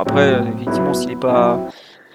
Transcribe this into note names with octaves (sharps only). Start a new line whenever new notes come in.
A2 F#3 C4
F#3 B3 E4
F#3 C4 E4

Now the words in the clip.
Après, effectivement, s'il n'est pas